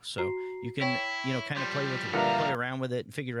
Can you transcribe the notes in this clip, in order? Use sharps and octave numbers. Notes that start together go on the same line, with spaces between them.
F#4 A#5 C7
E4 C#5 G5
F3 G3 C6 G6
G2 A#2 D3 E5 F5 A#5 C#7